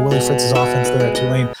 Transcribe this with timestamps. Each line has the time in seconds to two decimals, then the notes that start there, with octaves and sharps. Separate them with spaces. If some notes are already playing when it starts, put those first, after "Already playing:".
Already playing: G#3 F5
0.11 B2
0.55 B2 E5
0.85 B4
1.00 G#3
1.15 D#5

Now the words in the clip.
Willie Fritz's offense there at Tulane.